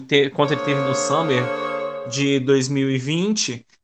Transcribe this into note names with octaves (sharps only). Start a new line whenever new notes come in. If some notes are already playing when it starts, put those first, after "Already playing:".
D3 A#3 G#4 C5 C#5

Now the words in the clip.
te, quanto ele teve no Summer de 2020,